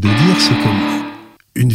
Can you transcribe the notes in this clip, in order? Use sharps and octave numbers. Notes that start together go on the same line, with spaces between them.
A2 D4